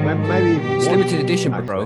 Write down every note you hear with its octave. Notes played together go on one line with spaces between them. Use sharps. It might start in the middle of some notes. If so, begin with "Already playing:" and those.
Already playing: G#2 D#3 F#3
A4
B2 F#3 G4